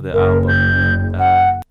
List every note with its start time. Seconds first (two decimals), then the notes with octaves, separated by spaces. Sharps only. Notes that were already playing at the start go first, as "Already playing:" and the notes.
0.14 F#1 A#4
0.48 G6
1.19 F#5